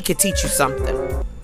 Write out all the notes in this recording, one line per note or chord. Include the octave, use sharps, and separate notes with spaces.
D5
C#5
C5
C5
G#4
G4
C3 F#4
G4
C#3 F#4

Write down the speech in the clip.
could teach you something.